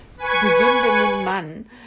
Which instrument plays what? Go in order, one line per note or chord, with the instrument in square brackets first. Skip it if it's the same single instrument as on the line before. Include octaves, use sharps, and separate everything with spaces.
[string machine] B4 G#5 C#6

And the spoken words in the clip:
gesundenen Mann,